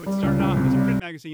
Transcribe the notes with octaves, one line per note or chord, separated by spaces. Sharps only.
G3
C#2
C#2
C3
G3